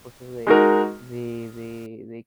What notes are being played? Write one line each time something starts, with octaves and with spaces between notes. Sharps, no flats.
G#3 D#4 F#4 A#4